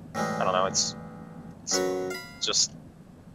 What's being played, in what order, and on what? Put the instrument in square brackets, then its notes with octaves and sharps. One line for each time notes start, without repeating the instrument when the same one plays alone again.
[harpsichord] A2 E3 G3 G#3
F#2 F#3 B4 C#5
F5 B5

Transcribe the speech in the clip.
I don't know, it's it's just